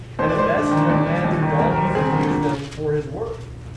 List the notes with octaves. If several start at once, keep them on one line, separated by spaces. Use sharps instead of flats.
D#2 C5
D5
G#3 C5
D4
D#3
D#2 D5
G3
D#2
D#3
D#2 A#4
A#4
G3
C5
C4 G#4
D3 A#4
A#2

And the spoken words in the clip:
and the best young men and your donkeys and use them for his work.